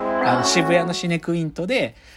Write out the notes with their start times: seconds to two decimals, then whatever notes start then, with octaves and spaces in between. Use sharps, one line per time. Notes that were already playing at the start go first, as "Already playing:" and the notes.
Already playing: G#3 C4 E4
0.37 A3 C#4 F#4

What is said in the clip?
あの渋谷のシネクイントで